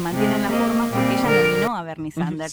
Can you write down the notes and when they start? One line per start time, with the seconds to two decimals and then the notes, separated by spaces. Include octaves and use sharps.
0.12 C3 G#3
0.50 A#3 D#5
0.90 A#2 G3 C4
1.23 D3 A#4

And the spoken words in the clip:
mantienen las formas, porque ella nominó a Bernie Sanders.